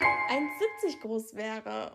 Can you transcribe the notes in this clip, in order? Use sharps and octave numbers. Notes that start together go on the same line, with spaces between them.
G#5 C6 C7 C#7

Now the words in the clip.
1,70 groß wäre.